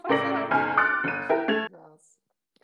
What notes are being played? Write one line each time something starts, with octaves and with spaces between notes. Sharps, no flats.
C#2 A2 A#4 D5 A#6 F#7
F#1 B1 G#5 F6
C6 D6 F6 F#6 A6 C#7
G1 D#7
E4 G4 A#4
A3 G#6 F7